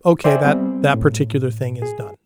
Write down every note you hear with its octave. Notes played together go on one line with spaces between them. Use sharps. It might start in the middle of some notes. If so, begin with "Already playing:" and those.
C5 D5 E5 G5 G#5
G3 B3 C4
A2
G#4